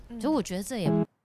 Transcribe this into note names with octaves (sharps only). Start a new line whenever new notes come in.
E3 G#3